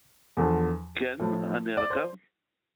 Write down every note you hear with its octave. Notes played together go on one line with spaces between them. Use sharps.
E2 D3 F3
A2 F3
D5
C5